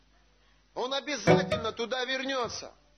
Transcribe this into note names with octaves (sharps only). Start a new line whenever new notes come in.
E3 F#3 D4
D#5